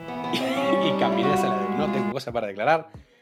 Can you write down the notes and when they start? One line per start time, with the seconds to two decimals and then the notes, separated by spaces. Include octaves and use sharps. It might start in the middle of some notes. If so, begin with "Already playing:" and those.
Already playing: E3
0.08 B3
0.24 B3
0.36 B3
0.40 C4
0.56 G3 C#4
0.83 D#4
0.90 D4
1.01 E4
1.12 F4
1.23 F#4
1.55 G#3
1.88 F4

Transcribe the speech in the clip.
y caminé hacia la de no tengo cosas para declarar.